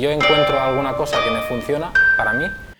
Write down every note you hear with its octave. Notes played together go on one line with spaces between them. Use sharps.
C4 D5
D#5 D6
G6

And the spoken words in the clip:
yo encuentro alguna cosa que me funciona para mí